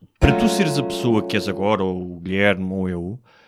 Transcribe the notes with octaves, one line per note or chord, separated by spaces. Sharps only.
F#3 G#3 A3 C#4 F4 F#4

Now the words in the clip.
para tu seres a pessoa que és agora, ou o Guilherme, ou eu,